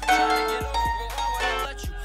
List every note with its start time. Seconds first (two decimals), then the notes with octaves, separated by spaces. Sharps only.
0.02 A5
0.08 A3 D#4 A4 F#5
0.30 F5
0.74 A#5
1.18 A#5
1.40 C4 F#4 A4 A5